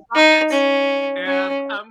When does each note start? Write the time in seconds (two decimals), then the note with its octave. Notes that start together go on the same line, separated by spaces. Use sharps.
0.15 D#4
0.52 C#4
1.27 C#4